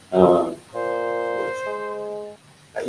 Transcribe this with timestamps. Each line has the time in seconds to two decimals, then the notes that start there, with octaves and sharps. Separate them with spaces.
0.74 A#2 C5
1.66 G#3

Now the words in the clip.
うん。そうです。